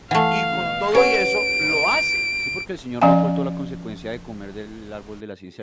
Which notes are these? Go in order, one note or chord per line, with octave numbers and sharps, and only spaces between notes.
E3 A3 F5 F#5
C#4 G4 B4 F#5 D7
F3 C#4 D5 F5 G#5